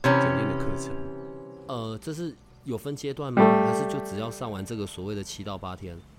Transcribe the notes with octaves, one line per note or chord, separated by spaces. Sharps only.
C3 E3 C#4
G3 A3